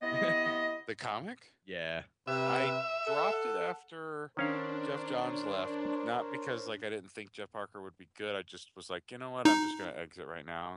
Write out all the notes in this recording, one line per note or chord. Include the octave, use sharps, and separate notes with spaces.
C3 B3 E4 D#5
C3 B4 E5
A4 F#5
D#3 C#4 D4 A#4 C5 C#5 F5
D#4